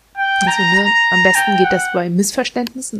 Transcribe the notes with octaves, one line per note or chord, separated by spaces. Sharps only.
G5
A#5
A#5
G5
F#5